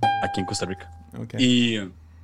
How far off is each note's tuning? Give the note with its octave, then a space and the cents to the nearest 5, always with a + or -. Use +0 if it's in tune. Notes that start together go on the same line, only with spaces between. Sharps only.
G5 +35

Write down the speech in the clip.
aquí en Costa Rica. Y,